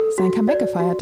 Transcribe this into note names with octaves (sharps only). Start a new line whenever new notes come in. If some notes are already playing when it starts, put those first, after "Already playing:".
Already playing: A4
F#4
D5
F#4